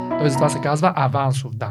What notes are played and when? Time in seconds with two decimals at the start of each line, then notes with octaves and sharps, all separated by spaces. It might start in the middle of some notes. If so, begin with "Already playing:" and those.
Already playing: B2 F#3 A#5
0.11 E4 B5
0.35 B3 A#5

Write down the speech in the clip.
Тоест, затова се казва авансов данък.